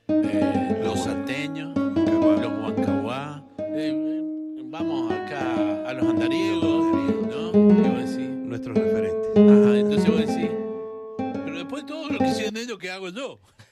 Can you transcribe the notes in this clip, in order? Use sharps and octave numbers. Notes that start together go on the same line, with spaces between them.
D#4
C#4
D#4
C#4
C4
A3
C4
C4
C#4
C#4
E4
E4
D#4
C#4
A3
C4
C#4
D#4
E4
F#4
E4
D#4
E4
E4
E4
C#4
A3
A3
G#3
F#3
A3
C4
A3
G#3
F#3
A3
A3
C4
A3
C4
C#4
C#4
C4
A3